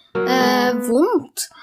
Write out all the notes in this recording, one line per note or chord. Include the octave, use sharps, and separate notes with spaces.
F#3 A#3
G#3
B3